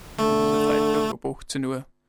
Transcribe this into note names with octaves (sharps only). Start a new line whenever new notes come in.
D3 A3